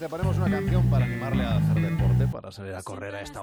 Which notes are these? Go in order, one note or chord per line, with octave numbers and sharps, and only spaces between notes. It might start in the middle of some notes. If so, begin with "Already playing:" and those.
G1
G3
B1
A#2
C2
G#1
E3
B1